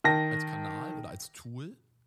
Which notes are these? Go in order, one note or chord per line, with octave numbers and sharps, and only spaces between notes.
D#3 A5 A#6